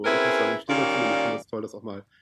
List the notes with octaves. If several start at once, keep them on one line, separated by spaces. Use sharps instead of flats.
C4 C#4 E4 G#4 A#4 B4
A#2 D#3 G3 A#3 C#4 D5